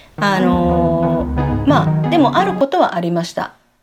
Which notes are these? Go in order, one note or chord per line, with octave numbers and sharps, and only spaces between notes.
D#3
G#3 B3
D#2
D#3 B3
D#2
D#3 B3
C#2
C#3 B3 D#4 G#4
G#2
D#3
F#3
D#3
B3 G#4
C#3
F#3 D#4 G#4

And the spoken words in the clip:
あの、まあ、でもあることはありました。